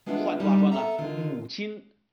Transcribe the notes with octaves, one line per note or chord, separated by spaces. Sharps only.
G#3 B3 D4 F4 E5
G3 A#3 B3 D4 D#4
B3 A4 E5 A#5
D3 D#3 F4